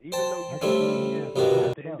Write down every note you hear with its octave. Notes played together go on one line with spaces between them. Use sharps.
C5 G5 A5
G3 A3 C4 C#4
C2 G2 B2 D#3 F#4